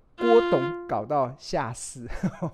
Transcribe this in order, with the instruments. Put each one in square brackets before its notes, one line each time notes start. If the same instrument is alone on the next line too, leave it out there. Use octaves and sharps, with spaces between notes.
[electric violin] F4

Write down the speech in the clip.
郭董搞到下市，